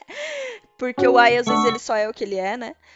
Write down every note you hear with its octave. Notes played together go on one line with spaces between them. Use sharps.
C#4 F#4
A3 D4 F#5 C#6 E6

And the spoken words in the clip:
Porque o Aya, às vezes, ele só é o que ele é, né?